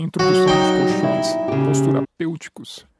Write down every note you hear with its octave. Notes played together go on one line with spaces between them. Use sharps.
F#3 F#4
D#4 G5
G3
E4
C#3 G4